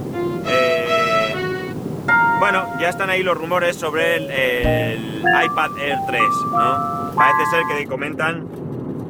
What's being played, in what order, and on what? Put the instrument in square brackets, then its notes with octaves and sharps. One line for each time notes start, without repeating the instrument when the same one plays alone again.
[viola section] F4
E5
E5
F#4
[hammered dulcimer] F5 A#5
[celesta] C#5
[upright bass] A#2 [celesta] D4 D#5 G5
[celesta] F4 F5 F#5 G#6 A6 F7
D6
G5
D6
F5 D6 E6
A5 C6 D6 G#6 B6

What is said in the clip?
Eh, Bueno, ya están ahí los rumores sobre el, iPad Air 3, ¿no? Parece ser que comentan